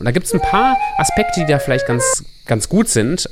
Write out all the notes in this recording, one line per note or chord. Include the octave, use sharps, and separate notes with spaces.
A#4
G5
G#5
G5
F5
D#5
C#5
C#5
A#4
C5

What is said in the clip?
Und da gibt es ein paar Aspekte, die da vielleicht ganz, ganz gut sind.